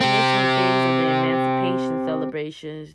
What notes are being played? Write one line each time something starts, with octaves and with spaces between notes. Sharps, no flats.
C4 G4